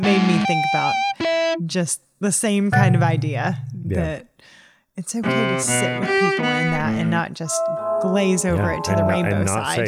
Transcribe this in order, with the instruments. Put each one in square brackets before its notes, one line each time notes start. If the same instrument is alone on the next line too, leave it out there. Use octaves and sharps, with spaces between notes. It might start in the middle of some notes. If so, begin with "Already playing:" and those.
[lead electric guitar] G#3 F#5
G5
E4 E5
[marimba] A#2 C#3 F#5 F#6 A6
[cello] C3
B2
G4
B3
A2
[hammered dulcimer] F4 E5
A2 G#3 B3
G3
D4 G#4 B4 C5
D3 E4
C4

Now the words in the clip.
made me think about just the same kind of idea that it's okay to sit with people in that and not just glaze over Yeah, it to the not- rainbow side.